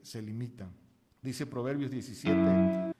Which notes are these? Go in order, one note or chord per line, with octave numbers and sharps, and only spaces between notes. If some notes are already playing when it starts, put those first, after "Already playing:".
F#2 E4